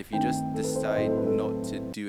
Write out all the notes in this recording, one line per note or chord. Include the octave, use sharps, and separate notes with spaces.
G2 D#3 A3 C4 G5
A4
B4
C5
D#5
A2 F#3 C4 C5
A4
B4
A4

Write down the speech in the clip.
if you just decide not to do